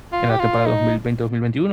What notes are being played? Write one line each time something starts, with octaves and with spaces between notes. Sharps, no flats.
F4
G4
F4
D#4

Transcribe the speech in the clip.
en la temporada 2020-2021.